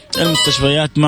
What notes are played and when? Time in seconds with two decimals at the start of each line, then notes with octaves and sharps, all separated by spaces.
0.15 C5
0.25 D#5
0.35 B5
0.45 C#5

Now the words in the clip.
المستشفيات ما